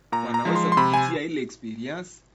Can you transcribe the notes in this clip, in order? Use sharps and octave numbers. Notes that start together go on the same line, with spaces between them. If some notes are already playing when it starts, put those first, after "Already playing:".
A#2 A#5
A#5
F3 G#3
C6
C6
C3 B5
G#5